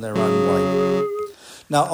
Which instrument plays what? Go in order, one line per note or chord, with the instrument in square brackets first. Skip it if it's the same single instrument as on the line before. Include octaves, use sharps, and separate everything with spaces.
[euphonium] C#3 [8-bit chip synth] F#3 [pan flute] G#4